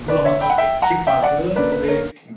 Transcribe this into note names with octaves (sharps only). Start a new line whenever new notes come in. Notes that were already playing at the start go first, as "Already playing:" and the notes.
Already playing: E2 B2 A#3
B4 D5
C#5 E5
G5 B5
F#5
E5 G5
F#5 A#5
E5 G5
D5 F#5
F#2 D3 A#3 B4 D5
B4
A#4 C#5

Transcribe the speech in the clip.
Bu romanda da iki farklı ve